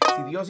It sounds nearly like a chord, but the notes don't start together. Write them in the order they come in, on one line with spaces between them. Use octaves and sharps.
D5 D#5 F#4